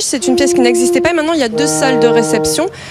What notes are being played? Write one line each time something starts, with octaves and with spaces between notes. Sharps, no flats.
F4
D#3 A#4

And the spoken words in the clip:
C'est une pièce qui n'existait pas et maintenant il y a deux salles de réception.